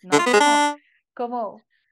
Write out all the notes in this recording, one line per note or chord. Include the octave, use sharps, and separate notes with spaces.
D3
F4
B3
G#3
D4